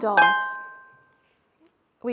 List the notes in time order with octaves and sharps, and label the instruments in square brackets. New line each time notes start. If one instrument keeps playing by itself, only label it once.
[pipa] G#5 C6 [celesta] G6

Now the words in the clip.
dies, we